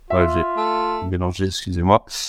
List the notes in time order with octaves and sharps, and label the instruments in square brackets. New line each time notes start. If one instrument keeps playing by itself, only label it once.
[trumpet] F4 [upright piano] E5
[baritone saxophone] A3